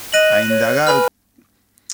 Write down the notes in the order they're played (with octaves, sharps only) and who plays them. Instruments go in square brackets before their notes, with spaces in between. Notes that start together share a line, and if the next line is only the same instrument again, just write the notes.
[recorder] D#5 [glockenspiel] F#6 A#6 D#7 F#7
[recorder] C#5
[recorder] B4 [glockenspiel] G#5 B5 F6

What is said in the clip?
a indagar